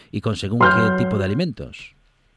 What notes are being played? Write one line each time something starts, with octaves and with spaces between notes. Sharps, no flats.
F#3 C6 F6 G6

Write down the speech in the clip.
y con según qué tipo de alimentos